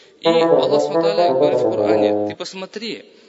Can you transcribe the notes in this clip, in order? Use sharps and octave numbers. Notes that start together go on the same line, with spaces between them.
E3
E3
D3
C3
D3
E3
F3
C3
D3
B2
A2
G#2
A2
G#2